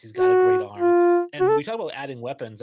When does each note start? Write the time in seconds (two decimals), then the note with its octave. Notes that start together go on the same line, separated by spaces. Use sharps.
0.17 F#4
0.78 F4
1.40 F#4
1.49 A4